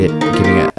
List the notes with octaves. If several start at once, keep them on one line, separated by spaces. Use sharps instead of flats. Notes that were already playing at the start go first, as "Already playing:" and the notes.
Already playing: D#3
A#3
A#3 D#4
F4
A#3 G4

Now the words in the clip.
it giving a,